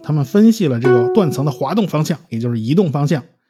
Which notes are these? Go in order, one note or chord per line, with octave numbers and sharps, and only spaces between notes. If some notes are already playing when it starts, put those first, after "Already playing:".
Already playing: E4
F#4